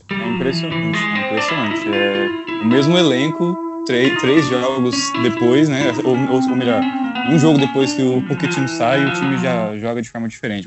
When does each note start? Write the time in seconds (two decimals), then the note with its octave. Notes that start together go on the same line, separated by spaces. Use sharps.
0.11 G3
0.23 F#3
0.36 F3
0.50 E3
0.72 E3
0.93 G#3
1.15 C4
1.37 D4
1.48 E4
1.64 D#4
1.71 E4
1.82 E4
1.93 F4
2.15 F4
2.27 E4
2.48 E4
2.61 D#4
2.71 E4
4.05 F4
4.16 D#4
4.26 D4
4.37 D4
4.49 C#4
4.93 C#4
5.14 E4
5.37 E4
5.82 E4
5.92 D#4
6.04 D4
6.14 C#4
6.27 C4
6.48 B3
6.70 C4
6.82 C#4
6.93 C4
7.04 A#3
7.15 B3
7.26 B3
7.36 B3
7.48 A#3
7.59 C#4
7.81 D4
8.03 C4
8.14 G3
8.26 F3
8.37 E3
8.45 F3
8.54 E3
8.82 D#3
8.93 E3
9.06 F3
9.22 F#3
9.37 F3